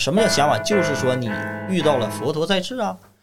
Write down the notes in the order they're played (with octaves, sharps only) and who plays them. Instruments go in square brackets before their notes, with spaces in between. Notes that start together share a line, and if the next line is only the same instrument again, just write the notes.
[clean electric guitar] G#2 E3 A3 D4 [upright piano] E5
[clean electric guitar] G#2 E3 A3 D4 [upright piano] C5
[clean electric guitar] G#2 E3 A3
G#2 E3 A3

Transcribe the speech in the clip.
什么叫暇满？就是说你遇到了佛陀在世啊，